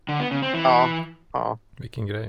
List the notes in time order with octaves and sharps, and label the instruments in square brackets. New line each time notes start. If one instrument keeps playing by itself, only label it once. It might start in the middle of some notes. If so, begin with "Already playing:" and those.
[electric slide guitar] D3
B3
C#3
C4
E3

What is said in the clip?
Ja, ja, Vilken grej.